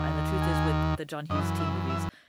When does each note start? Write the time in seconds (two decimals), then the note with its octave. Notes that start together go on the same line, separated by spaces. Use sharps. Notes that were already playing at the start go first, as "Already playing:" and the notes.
Already playing: D#2 D#3
0.42 G#5
1.30 F#2 D#5
1.35 E3
1.60 E5
1.90 E5